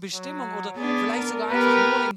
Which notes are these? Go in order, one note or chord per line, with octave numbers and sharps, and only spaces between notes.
F#3
B3 D4 G#4
A#4
B3 G4 A#4 B4